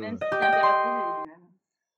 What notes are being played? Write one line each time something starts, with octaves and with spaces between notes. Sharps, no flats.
D#5
G4
G5
D#5
C6